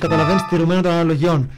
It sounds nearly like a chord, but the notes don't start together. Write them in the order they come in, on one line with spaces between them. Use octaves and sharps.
D#6 A5 E5 D6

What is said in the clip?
Καταλαβαίνεις τη ρομένη των αναλογιών.